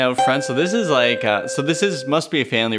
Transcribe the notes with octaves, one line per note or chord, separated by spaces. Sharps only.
C5 G5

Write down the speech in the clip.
out front. So this is like uh, so this is must be a family